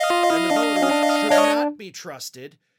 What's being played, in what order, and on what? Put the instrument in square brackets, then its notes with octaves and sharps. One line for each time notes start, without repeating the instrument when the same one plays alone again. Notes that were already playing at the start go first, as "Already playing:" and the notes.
Already playing: [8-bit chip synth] D#5 F5
[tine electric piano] F4
E4
D4
C#4
D4
[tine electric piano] D4 [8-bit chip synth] C#5 D#5